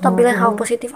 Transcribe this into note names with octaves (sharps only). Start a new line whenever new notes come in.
F#3
G#3
F#3
G#3